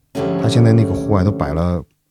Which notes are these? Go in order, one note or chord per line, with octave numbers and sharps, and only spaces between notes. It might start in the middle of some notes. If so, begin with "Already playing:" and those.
F2 G#2 D3 G3 A3 C#4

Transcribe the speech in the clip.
他现在那个户外都摆了